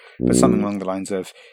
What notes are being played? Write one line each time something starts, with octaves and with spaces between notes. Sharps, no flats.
B1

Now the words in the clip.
but something along the lines of,